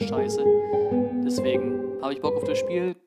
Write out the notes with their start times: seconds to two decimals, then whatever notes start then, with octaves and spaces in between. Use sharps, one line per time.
0.01 A#3
0.17 G#4
0.45 G#4
0.73 G5
0.91 B3
1.38 C5
1.54 G4
2.25 B4
2.43 C5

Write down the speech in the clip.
Scheiße. Deswegen habe ich Bock auf das Spiel.